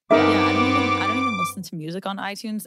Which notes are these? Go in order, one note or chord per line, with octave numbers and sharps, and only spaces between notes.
G2 B3 C4 D#4 A#4 E5 D6